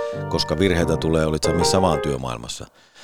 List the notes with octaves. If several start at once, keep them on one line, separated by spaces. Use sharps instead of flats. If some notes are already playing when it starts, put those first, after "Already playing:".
Already playing: A#4 D5
G2 D3
C2 C3 D#3
C2 C3 D#3 G#4 C5
G4 A#4
G4 A#4
G#4 C5